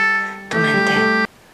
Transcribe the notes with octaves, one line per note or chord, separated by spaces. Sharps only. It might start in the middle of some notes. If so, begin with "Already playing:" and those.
Already playing: G3 A4
A3 G4
G3
A3